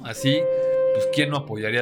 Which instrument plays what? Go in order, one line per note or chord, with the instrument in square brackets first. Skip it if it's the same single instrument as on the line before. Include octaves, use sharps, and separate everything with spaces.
[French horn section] G2 D#3 G3 C5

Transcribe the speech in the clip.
Así, pues quién no apoyaría